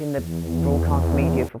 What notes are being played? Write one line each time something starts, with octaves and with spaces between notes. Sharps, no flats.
E2